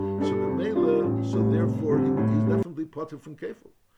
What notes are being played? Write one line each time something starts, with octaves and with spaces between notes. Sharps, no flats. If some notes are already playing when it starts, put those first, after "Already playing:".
Already playing: G2
G3 D4 A4
F2
C3 G3 D4 F4
A1
A2 G3
F1
F2 D3 G3
A2
G3